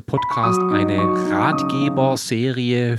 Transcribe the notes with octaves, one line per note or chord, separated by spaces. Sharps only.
B5
C#6
F#3 D#6
D#4
F#3 C#6
D#4
C#3 D#6
C#3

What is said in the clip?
Podcast eine Ratgeberserie